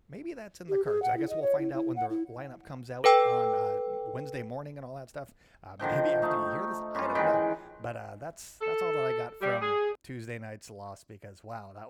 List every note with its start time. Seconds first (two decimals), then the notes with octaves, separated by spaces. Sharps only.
0.69 G4
0.85 G#4
1.02 F#5
1.17 E4
1.29 D#5
1.42 C#5
1.59 E4
1.73 E4
1.96 F#5
2.10 E4
3.04 A4 B4 G5 E6
5.79 D3 D#3 F3 G5
6.22 A3 D#4 C#6
6.95 F#2 G3 F4
7.15 D#3 E3 G#3 G5
8.62 A4
9.42 G3
9.61 G#4